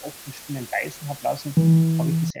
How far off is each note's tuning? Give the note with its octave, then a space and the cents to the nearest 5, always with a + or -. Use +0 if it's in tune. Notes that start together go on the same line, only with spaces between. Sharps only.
E3 -25